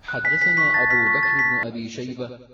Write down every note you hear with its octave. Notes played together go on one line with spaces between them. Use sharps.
F#6
G#5 B6
G#5 B6
C#6 B6
A5 A6
F6 B6
C#6 B6
A5 A6
A5 B6